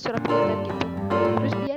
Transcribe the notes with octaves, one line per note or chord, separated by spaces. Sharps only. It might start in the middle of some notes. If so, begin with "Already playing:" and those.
A#2 D3
A#3 F4 A4 D5
G2
F2 G3
G2
A#3 F4 A4 D5
A2
G3